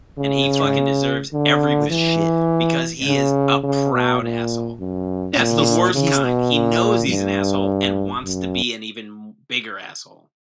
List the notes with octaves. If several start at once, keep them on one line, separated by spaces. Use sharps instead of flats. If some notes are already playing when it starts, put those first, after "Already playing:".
C#3
D3
E3
C#3
C#3
B2
A#2
F#2
A#2
C#3
B2
A#2
G2
F#2